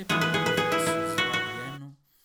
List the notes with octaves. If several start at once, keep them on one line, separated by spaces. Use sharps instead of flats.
E3 G#3 B3 G#4
B4
G#4
B4
G#4
E4
E4
F#4
F#4